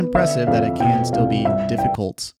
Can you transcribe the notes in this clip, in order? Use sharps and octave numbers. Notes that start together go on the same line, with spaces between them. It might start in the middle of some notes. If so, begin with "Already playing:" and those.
Already playing: B3
D3 E5
F2 F5
B2 G5
C2 F5
G2 E5
G5